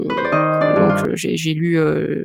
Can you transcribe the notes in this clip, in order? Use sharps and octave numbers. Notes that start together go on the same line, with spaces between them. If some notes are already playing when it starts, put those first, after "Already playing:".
B4
C5
D5
D#3 D#4 D#5
D4 D5
G2
F4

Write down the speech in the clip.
donc j'ai lu